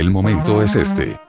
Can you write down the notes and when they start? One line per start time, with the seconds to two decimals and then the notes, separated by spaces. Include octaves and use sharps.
0.24 D#3
0.44 F3
0.66 G#3
0.76 G#3
0.85 G3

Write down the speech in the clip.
el momento es este.